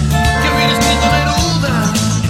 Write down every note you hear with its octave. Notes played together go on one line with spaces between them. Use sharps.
A4 F5 A5
A#3 C#4 C5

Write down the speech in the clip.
Que hubiera escrito Neruda.